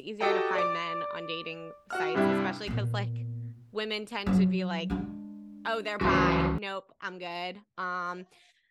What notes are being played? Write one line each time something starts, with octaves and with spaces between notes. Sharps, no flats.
F#4 G4 A4 D#5 G5 A#5
D5 D6
F#4 F#5 F6
G2 C3 G3 D4 E4
A#2 B3
F3 F#3
G#3 D4
C#2 G2 E3 F4 F#4